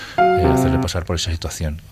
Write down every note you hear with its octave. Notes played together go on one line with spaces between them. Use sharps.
F#3 F5
C3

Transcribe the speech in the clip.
eh, hacerle pasar por esa situación.